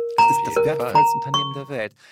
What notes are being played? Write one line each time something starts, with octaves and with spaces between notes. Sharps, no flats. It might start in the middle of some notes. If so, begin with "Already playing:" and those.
Already playing: A#4
A#5
A#4
A#5
C#6